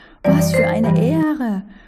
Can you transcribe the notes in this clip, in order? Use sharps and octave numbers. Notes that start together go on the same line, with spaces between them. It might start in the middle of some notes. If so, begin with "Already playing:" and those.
F#2 E3 G3 D5
D5
C5
G2 E3 G3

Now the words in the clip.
was für eine Ehre,